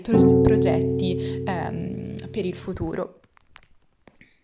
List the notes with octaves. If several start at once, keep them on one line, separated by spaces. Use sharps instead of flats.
C2 F#2 C3 C4 F#4 A4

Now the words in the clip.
pro- progetti ehm, per il futuro.